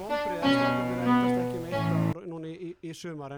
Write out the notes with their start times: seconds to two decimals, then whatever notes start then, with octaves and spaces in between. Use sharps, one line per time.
0.10 D4
0.42 B2 C#4
1.06 B3
1.71 A2 E3 C#4